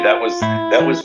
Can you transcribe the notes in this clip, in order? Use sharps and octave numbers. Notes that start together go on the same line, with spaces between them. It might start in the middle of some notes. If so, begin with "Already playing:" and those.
Already playing: F4
A2 E4
E3